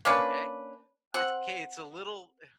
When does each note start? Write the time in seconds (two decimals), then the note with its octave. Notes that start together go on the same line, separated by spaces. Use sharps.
0.05 A#3 C#4 D4 B4
1.14 C4 F#5